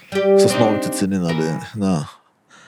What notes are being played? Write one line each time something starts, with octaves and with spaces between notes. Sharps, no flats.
G3 G4
C4 D4 D#4
E3 A#4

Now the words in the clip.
с новите цени нали, на,